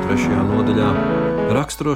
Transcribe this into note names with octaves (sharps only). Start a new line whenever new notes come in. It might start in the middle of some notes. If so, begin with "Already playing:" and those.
Already playing: C#3 F#3
B2
E2
F#1
B2
E2
C#3
A3
E3
B3
G#3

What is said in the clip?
3. nodaļā raksturo